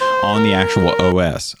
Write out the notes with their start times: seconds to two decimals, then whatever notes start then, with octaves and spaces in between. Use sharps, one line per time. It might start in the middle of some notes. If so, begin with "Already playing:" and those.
Already playing: C5
0.36 A#4